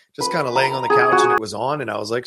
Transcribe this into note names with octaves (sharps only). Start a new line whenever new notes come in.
B4
A#5
G#4
F#4